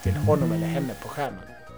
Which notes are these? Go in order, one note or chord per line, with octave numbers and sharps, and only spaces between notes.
F#2
D3
G#2
F3
E3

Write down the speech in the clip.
till honom eller henne på skärmen.